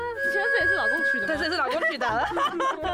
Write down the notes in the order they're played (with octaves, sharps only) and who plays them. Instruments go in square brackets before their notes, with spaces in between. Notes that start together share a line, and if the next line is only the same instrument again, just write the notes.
[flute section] C#5 G6 G#6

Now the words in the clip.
之前这也是老公取的吗？对，这是老公取的，